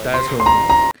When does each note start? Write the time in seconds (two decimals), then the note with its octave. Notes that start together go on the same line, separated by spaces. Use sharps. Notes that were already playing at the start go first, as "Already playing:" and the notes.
0.14 C6
0.40 C6
0.46 A#5
0.70 A#5